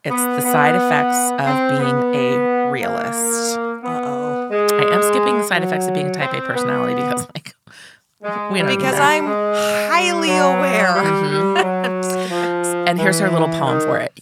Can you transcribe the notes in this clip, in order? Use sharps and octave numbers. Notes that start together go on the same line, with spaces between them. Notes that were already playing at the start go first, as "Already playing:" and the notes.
B3
B3
C4
B3
A#3
B3
G#3
F#3
C4
B3
G#3
G3
G3
G#3
G3
F#3
G3
G3
F#3
F3
E3
D#3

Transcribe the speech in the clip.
It's the side effects of being a realist. Uh oh. I am skipping the side effects of being a type A personality because, like, we don't Because. I'm highly aware. Mm-hmm. And here's her little poem for it.